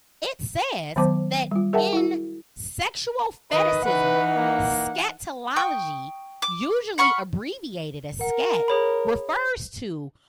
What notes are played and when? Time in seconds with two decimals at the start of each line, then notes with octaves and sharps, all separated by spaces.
0.96 D#3 F#3 B3 C5 A5 D6
1.51 G3 F4
1.73 G#4 A#4 E5 F#5 G5 A5
1.93 E4 F#4
3.52 D#3 B4 D#5
3.86 E3 D#4 B4 F#5
4.36 A#3
5.56 G5 C#6 D#6
6.42 D6
6.98 F#5 B5 C#6 F6
8.21 A#4 F#5
8.68 G#4 C#5 B5